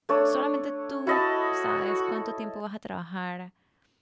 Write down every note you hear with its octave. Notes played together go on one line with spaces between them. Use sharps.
A3 D4 C#5
E4 F#4 D#5 A5